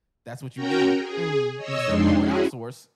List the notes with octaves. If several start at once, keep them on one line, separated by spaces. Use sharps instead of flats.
C#4 F#4 A#4 G5 A#5
G#4
C#5 D#5 E6
F2 G#3 D4 D#4 C6
C#4 E4 F#4 G#4